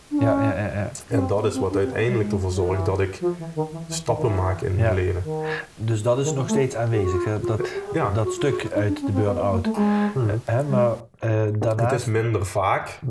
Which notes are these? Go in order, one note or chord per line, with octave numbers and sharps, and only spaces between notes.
D4
C#4
C#4
C4
B3
C4
D4
C4
B3
G3
G#3
F#3
F3
E3
F3
E3
D#3
E3
E3
D#3
D#3
E3
D#3
D#3
E3
A3
G4
F#4
F4
E4
F4
F#4
G4
G#4
G4
F#4
F4
F#4
E4
D#4
D4
C#4
C4
B3
B3
A#3
A3
G#3
G3
G#3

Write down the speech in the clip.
Ja, ja, ja, ja. En dat is wat uiteindelijk ervoor zorgt dat ik stappen maak in mijn Ja. leven. Dus dat is nog steeds aanwezig, hè? Dat, Ja. dat stuk uit de burn-out. Hè, maar eh Het is minder vaak.